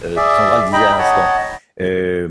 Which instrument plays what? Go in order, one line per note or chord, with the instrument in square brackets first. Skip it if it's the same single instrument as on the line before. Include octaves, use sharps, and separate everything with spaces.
[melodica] G#4 D5 E5
D#4 D#5 G5 B5
C#5 D#5 F#5 A5